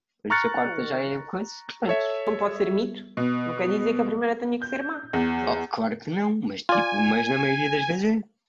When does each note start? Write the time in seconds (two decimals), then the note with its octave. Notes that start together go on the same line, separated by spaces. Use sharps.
0.30 A#5 C#6 F6 F#6 A6 C#7
1.87 A4 C#5 E5
3.17 B2
4.62 G6
5.13 E2
6.69 F4 D5 G#5